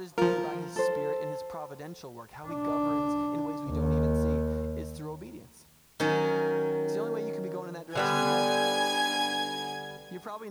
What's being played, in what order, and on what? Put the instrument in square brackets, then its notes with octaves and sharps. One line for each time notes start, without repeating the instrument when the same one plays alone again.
[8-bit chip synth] F3 A#4 [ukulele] F4
[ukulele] A4 C5
[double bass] D4
D#2
[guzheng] D#3 F#3 C#4
[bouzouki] D3 G3 B3 [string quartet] G#5 G#6